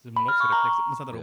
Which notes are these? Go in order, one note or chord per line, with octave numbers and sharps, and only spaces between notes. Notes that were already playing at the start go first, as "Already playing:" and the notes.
B5
F6
C#6
A#5